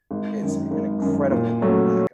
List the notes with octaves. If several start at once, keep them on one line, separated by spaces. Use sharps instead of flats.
G#1
F#2 D#3
G#1
F#2 D#3
A#2
F#3 A3 C#4